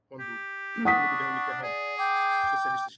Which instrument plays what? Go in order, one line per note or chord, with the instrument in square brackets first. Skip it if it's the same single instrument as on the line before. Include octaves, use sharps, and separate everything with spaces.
[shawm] G4
[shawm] D4 [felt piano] F#5 D#6 B6 [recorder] C#6
[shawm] G#4 [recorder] D5
[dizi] G5 [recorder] D6